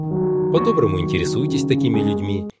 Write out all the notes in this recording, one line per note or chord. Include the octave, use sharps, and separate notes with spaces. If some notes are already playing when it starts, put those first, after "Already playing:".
Already playing: D#3
F#3
D#3
A#3 C#6
D#3
F#3
D#3
C#3
C#3
G#3
G#3